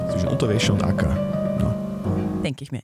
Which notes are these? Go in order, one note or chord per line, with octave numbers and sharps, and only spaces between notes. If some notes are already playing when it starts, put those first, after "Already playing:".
Already playing: E1 E2 C3 F3 D#5
D5
C#5
D5
B4
A1 G2 D3 C5
C5
C#5
D5
D#5
D5
D#5
G#1 F#2 D#3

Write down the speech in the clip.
Zwischen Unterwäsche und Acker. Ja. Denke ich mir.